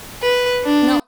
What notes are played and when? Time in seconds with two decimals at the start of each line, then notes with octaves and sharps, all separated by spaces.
0.22 B4
0.65 D4